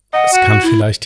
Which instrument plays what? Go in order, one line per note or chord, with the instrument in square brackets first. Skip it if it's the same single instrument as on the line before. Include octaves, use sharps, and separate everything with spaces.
[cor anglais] D#5 [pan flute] F#5
[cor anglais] F#4
[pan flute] E4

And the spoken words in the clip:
Es kann vielleicht